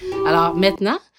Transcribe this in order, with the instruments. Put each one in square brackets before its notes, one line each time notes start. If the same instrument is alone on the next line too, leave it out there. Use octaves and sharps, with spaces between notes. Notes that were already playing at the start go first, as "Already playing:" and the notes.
[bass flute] F#4
[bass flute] E4 [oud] G4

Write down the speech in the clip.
Alors maintenant,